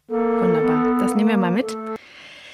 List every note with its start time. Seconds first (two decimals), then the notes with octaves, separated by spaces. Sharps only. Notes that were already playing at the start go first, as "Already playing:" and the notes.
0.10 A#3 A4
0.60 B3
1.10 A#3
1.61 A3 A4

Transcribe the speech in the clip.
Wunderbar, das nehmen wir mal mit.